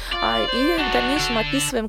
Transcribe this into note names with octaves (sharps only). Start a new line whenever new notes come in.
F4 D5
C5
D4 D#4 F#4
D4 A4